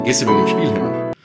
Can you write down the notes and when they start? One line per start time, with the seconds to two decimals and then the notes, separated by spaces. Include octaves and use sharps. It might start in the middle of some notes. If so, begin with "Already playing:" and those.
Already playing: B2 A3 C#4 E4 A5
0.26 C#3 F#3 A3 E4 B5
0.81 B2 B3 E4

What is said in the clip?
gehst du wegen dem Spiel hin.